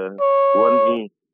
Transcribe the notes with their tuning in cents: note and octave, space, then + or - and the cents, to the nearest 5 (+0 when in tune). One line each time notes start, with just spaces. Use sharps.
C#5 -5